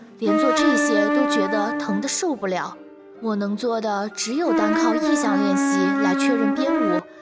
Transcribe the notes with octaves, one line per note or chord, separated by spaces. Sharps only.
D#4
D4
E4
D#4
E4
D#4
D#4
D4
C#4
D#4
E4
D#4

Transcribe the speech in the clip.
连做这些都觉得疼得受不了。我能做的只有单靠意向练习来确认编舞，